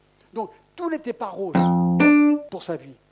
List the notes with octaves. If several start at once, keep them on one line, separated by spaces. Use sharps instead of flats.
F2
D4